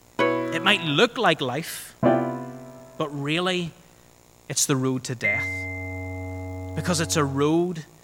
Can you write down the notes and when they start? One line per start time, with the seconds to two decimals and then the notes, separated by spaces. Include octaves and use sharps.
0.19 B2 E4 B4 C#5
2.03 C3 B3 E4 F4 D5 G5
5.24 F#2 C7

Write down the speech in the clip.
it might look like life, but really, it's the road to death. Because it's a road